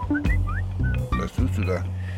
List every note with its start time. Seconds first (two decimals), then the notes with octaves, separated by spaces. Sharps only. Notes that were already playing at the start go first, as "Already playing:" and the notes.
0.10 D4
0.80 B1 C3
1.12 B1 F#3 D6 A#6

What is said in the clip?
Was tust du da?